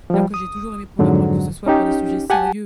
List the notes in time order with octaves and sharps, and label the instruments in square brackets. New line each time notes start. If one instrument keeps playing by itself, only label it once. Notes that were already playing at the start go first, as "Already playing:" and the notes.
[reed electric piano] F3 G3
D#6
F2 G#2 D3 F#3
C#4 D#4 G4
G4 F#5 G#5 A5